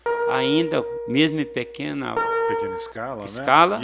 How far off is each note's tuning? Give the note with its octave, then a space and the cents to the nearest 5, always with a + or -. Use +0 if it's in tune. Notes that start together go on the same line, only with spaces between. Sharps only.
A#4 +20
A#4 -30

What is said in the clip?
ainda, mesmo em pequena pequena escala, escala né?